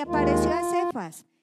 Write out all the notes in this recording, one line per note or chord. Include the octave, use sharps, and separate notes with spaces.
D#2 D#3 G#3 F4